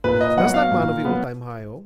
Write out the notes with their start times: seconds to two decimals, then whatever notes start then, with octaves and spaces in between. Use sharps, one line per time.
0.04 A#2 B4
0.21 D#5
0.38 F#3 B3 F#5
0.54 F5
0.71 A#2
1.05 F#3 B3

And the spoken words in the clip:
Nazdak má nový all time high, jo?